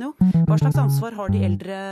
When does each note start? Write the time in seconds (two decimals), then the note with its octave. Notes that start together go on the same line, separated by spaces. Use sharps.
0.21 F#3
0.34 E3
0.48 D#3
0.61 D3
0.75 C#3
1.28 G2